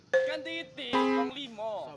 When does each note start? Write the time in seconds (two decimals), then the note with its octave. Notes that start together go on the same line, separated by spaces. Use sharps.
0.14 C5
0.93 C4 G#4 B5